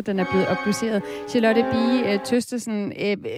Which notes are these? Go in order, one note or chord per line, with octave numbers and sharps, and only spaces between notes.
C4 C#4 F#4 C#6 D#6 G6
D4 G#4 B4
A3 C4 C#4 G4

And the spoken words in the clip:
den er blevet obduceret. Charlotte Bie øh, Tøstesen, øh,